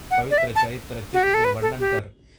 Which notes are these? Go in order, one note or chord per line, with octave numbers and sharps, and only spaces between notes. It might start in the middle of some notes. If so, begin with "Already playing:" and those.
F#5
D5
E5
A5
F#4
G4
A4
B4
A4
G4